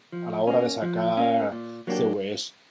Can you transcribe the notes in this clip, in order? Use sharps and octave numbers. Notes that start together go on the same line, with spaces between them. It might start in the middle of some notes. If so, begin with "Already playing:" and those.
F3
A#3 C#4
F3
A#3 C#4
A#2
F#3 A#3 D4 G4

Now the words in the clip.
a la hora de sacar CVS.